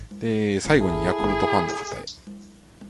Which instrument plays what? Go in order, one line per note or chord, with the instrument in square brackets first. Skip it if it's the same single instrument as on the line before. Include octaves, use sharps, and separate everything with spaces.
[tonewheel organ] E4 A4 [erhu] G#4